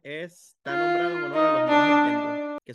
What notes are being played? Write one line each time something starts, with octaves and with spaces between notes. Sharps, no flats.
F4
D#4
D4